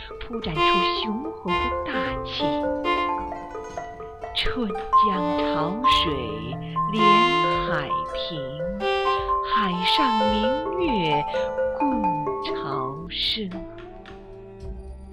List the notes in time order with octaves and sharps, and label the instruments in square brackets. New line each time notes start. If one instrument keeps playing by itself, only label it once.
[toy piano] A4
A4
[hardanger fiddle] F4 [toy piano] A4
[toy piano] A4
A5
A4
[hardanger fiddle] F4 [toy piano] A5
[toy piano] C5
[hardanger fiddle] C4 [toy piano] A4
[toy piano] A4
[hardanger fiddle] D4 [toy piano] A4
[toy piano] C5
[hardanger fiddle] F4 [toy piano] A4
[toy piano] A5
F5
A4
F5
A4
F5
A4
A4
C6
[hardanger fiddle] D4 [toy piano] A4
[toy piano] A4
A4
C6
A4
A4
F5
C6
[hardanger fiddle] F4 [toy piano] C6
[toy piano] C6
C5
C5
C6
C5
C5
C5
[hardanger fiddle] G4 [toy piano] C5
[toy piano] C6
C6
C6
[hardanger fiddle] A4 [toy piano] A5
[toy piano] C6
C5
C5
G4
A5
A5
C5
C5
A5
A5
G4
G4
G4